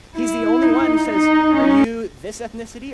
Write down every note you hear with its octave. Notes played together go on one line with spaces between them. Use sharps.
E4
D#4
D#4
C#4